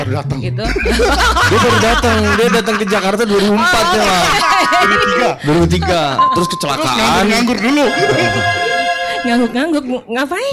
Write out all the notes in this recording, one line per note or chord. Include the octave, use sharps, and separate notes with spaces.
G#2
C#3
B2
G1
A#1
A#1
B1
G2
G#2
G1
F2
F#3
B5 C#6 D#6 G#6
D#6 F#6 A#6
D6 D#6 F6 G#6 A#6
B4
F4 B4
E2
C6
C5 F5 G#6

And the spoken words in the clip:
Baru datang. Gitu. Dia baru datang, dia datang ke Jakarta 2004 ya lah. Dari tiga. 2003, terus kecelakaan, Nganggur dulu. Ngangguk-ngangguk ngapain?